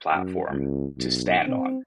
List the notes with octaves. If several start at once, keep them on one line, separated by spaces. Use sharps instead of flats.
F#2
C#2
B1
C4